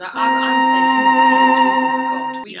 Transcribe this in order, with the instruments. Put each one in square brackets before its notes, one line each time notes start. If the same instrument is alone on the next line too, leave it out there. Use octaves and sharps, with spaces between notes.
[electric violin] C4 A#5